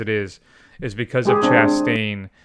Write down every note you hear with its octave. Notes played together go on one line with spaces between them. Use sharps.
G#3 G4 G#4
C4 D4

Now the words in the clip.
it is is because of Chastain